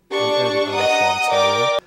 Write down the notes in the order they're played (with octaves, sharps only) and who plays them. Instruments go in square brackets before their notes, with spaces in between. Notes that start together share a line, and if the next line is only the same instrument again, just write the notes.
[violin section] D4 C#6 [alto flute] G4
[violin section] D#5 F#5 D#6 [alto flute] A#5
[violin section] A#4 G5 D6 [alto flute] D5